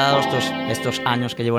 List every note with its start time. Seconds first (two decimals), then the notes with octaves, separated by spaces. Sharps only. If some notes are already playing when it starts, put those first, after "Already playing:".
Already playing: C4
0.10 G1 G2 E3 A3